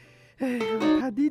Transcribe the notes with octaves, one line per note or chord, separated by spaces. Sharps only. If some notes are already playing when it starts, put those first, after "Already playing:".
A4
D#4 F#4 C#5 D5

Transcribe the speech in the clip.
에이구, 다네